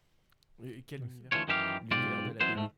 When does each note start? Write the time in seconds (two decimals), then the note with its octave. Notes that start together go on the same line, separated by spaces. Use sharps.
1.32 D2 E3 A3 F4 C#5
1.48 F#2 D#3 E3 G4 E5 F5
1.91 B1 G#2 F4 G4 D5
2.40 E3 F#3 C5
2.55 G#2 A3